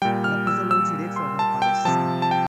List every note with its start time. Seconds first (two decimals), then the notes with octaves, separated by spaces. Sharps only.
0.02 G3 G5
0.05 A#2
0.24 F6
0.47 E6
0.71 E6
1.16 C6
1.39 A5
1.62 G5
1.85 C3 F3 A5
2.22 A5
2.31 G5